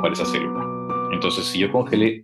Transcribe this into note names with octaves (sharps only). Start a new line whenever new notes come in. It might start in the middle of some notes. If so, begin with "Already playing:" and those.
Already playing: F#3 D6
B3 D6
B2 D6
B3 D6
B3 C#6
C#3
F#3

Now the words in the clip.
para esa célula. Entonces, si yo congelé